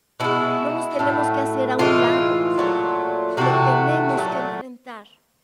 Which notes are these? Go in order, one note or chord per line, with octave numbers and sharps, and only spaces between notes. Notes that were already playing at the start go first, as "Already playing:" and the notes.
B2 G#3 E4
A2 F#3 A3
A2 E3 G#3 F4
A#2 F#3 A3
C3 E3 A3 F#4
A#2 F#3 A3